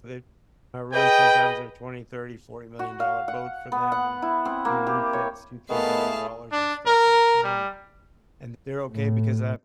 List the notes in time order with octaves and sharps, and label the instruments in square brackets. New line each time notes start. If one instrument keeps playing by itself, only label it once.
[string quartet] G#4 B4 D#5 [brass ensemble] G5
[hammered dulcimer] F#4
F5
F#5
B3
F#5
E4
C4
A#3
G4
C#5
[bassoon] D#3 [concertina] A3 E4 G#4 [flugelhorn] B3 [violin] F5 A5
[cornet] D4
A#4
G3
[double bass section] A2